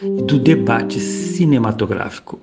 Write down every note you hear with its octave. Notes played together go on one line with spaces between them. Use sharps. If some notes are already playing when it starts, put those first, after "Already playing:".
Already playing: G3
C4
G3
D#4
G3
F3